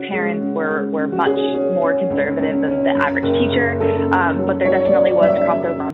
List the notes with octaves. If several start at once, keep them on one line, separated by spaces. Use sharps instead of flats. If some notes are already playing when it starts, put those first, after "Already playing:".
Already playing: C#3 C#4 F#4
G#3
C#3
G#3
C#3
F#4
C#4 G#4
C#4
C#4
C#2
C#2
C#4
F#2
F#1
F#1
F#2 A4
C#3
F#3
F#3 C#5
D5
F#2
D5
F#3 E5
D5
C#3